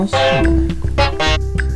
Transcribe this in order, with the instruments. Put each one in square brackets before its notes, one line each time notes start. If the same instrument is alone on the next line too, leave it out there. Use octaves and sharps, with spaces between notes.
[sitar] C3 C4
C#3 C#4
D#3 D#4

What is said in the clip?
悲しくもないか。